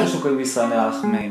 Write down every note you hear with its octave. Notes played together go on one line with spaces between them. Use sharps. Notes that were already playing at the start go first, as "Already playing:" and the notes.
Already playing: C4
C#4
G#3